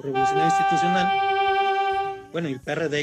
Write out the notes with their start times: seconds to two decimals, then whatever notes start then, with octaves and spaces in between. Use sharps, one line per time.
0.15 G4
0.36 G4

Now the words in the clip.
Revolucionario Institucional, bueno, y PRD